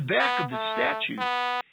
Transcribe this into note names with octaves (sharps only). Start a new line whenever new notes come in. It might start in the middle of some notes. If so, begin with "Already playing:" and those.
B3
A3
B3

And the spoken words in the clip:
back of the statue.